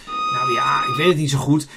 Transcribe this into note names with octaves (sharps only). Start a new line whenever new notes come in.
D#6